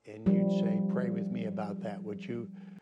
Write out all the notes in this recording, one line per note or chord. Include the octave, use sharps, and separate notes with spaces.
F3 G3